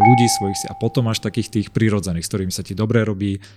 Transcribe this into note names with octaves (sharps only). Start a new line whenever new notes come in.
G5 G#5 C#7